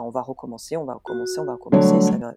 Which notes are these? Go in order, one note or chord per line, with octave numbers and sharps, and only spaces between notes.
F#4
D3 F#3 G3 A3 C#5